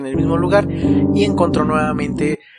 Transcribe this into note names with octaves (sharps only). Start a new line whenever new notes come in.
F#1 F#2 E3
F#1 F#2 D3 G3 D4
C2 B2 F#3
E3 G3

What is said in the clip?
en el mismo lugar y encontró nuevamente